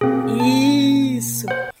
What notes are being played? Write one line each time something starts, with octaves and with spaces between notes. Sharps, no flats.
B2 A#3 C4 G#4
A5
C5 F#5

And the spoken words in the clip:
Isso!